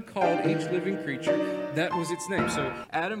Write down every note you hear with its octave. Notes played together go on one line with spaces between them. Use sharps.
D4 D#4 G4 D5 F5 G5
D#3 E3
F#3 D4 D#4 D5
A5 C6
A1 D#2 F3 E6 F6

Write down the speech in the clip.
called each living creature, that was its name. So, Adam